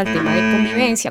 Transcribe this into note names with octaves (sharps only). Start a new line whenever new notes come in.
A2
G2
A2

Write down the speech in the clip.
el tema de convivencia,